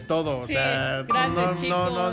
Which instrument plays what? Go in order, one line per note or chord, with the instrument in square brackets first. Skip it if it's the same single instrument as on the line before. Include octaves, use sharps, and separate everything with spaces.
[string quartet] E3 F3 [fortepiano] D6